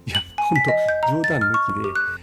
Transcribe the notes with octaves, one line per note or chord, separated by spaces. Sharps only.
F#7
G#5
B6
D#5
G6
A#5
A6
F6
C#6
G4
F#6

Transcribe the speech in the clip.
いや、ほんと、冗談抜きで、